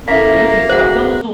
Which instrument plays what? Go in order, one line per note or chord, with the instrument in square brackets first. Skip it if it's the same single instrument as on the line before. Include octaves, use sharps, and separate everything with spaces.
[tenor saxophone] A#3 [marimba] C#4 E4 A4 [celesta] E5 B6 [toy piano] F5
[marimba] F#4 G#4 B4 [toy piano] C5 F#5